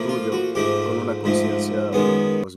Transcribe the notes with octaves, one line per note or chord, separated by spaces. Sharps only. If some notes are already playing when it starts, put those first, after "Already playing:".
Already playing: A2 F3 A#3
F4
F#4
G#2 F3 A3 G4
G#2 F3 A3
F#2 D#3 G#3 B3